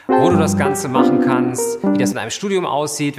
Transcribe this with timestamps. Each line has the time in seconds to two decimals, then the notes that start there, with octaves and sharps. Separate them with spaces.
0.09 C4 F#4 G#4 C5 G5 A5
0.31 G2 F3 G3
0.65 G4
0.96 B3 C4 D4 F4 G4
1.58 A#4
1.84 G3 D4